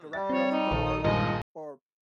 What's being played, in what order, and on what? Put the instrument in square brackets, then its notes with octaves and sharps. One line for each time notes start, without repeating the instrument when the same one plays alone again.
[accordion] G3 [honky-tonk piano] A6
[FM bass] C4 [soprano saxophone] C#5
[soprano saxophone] D#4
[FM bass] A#1 [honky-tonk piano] D#3 A4
[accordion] D#6
[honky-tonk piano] G2 A#2 D#3 [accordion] F3 G#3 [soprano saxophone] D#5